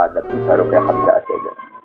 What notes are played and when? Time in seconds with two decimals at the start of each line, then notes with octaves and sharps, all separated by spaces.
0.24 F#4
0.30 A#2 G4
0.51 D#4
0.73 D4
0.87 F#4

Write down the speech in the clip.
adat itu baru kayak Hamzah Azayat.